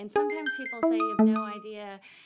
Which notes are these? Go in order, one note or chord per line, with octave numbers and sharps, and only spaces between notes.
G#4
C7
G6
C7
E4
D#6
A3
D#6